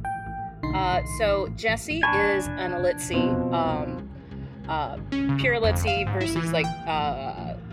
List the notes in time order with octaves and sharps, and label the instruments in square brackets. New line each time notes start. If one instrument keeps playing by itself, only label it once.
[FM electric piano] G5
B1 D3 D#4 C6 C7
[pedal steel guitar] D4 G#5 [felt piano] A5 B5 C#6
[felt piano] B2 F3 C4
[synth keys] C#4
C#3
F2
F5
G#2
E4
E3
G5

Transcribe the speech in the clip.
Uh, so Jessie is an Ellitsea, um, uh, pure Ellitsea versus like. Uh, uh,